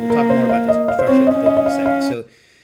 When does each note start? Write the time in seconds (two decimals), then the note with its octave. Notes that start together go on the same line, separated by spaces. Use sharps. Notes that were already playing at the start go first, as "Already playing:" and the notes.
Already playing: A#3
0.10 A#4
0.30 C5
0.49 F5
0.68 D#5
0.88 F5
0.99 C5
1.07 C4 C#5
1.27 D#5
1.36 C#4
1.46 D#5
1.57 D#5
1.66 F5
1.86 F5